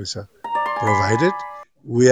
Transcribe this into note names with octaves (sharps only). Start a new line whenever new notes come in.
A#5
D5
C6
G#5
B5